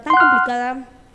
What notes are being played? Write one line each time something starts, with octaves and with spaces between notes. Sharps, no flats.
F#5 C6 F6 F#6